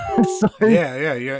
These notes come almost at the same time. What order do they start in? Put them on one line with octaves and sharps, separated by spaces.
G5 G#4 F#4